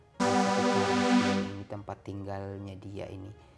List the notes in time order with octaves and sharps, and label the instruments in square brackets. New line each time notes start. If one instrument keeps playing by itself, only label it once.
[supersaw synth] G3 B3